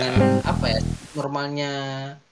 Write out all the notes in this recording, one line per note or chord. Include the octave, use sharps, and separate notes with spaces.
G#2 G3 C4
E1